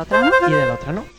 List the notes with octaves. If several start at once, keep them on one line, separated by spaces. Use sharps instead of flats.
C5
F5
C5
F4
C5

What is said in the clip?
otra no. y de la otra no.